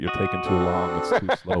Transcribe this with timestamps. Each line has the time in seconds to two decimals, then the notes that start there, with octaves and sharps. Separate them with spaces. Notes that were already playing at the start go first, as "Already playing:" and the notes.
0.08 F#4 D#5
0.46 C4 D4 A4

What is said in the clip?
You're taking too long. It's too slow.